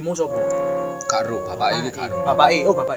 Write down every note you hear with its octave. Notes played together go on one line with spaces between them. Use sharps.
D#2 C#3 F3 C#5
F2 D#3 F#3
F#2 F3 C#5
C5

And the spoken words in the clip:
mau sopo. karo bapak iki karo Bapak E, oh bapak